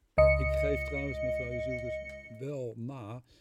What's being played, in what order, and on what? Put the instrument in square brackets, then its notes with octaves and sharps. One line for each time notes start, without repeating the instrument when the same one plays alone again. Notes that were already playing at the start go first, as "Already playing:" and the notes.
[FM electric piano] C#2 D#5 C#7